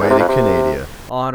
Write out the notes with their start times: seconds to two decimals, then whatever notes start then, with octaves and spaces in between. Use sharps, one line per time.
0.01 E2
0.10 C3
0.19 F2
0.29 C3